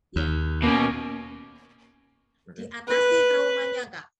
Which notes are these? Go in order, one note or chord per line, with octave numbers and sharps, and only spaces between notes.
D#2
B2 A#3 C#4
B4